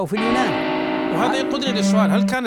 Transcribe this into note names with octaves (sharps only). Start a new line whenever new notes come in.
C4 D4 D#4 F#4 G5
G3